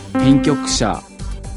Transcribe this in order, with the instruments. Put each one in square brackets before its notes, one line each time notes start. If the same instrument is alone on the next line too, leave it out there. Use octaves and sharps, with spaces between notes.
[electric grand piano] C4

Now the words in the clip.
編曲者